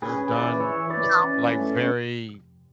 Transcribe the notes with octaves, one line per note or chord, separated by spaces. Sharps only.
C#4 G#4 B4
E3 B4 D5
E3 C#5 E5
E3 B4 D5
C#4
A3
C#4